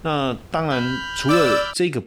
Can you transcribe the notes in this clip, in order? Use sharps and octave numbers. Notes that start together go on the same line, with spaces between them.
B5 F6 G6
D5 D6 E6